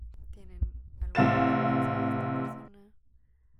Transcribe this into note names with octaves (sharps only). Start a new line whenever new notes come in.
A1 C3 F5 A6 E7